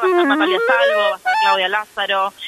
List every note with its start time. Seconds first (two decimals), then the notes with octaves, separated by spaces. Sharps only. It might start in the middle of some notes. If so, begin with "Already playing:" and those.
0.02 F#4
0.12 F4
0.24 C#4
0.35 D#4
0.46 F#4
0.57 A#4
0.68 C5
0.79 C#5
0.90 D#5
1.26 F#5
1.34 A5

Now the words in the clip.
Va a estar Natalia Salvo, va a estar Claudia Lázaro,